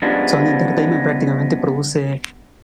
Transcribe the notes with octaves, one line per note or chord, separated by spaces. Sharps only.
C#3 F3 G3 G#3 B3 D4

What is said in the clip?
Sony Entertainment prácticamente produce